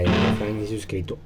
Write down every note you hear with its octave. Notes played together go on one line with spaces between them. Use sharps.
A2 F#3 A3 C#4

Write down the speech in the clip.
de Ana Frank, y su escrito